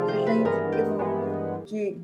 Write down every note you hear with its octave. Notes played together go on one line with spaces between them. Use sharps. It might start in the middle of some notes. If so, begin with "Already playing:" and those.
Already playing: C3 F3 A3 C4 F4 G#4
C5
B4
G2 E3 G#3 B3 A#4
G4
G2 E3 G#3 B3